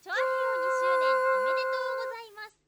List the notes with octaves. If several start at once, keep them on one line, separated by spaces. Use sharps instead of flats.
C5 F6 F#6